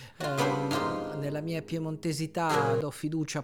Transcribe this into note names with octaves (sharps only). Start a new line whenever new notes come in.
F4 F#4
C#3 G3 B3 C4 D4 C5
G#2 D#4 F4 G4 C5
A#2 F#3 C4 F#4 G#4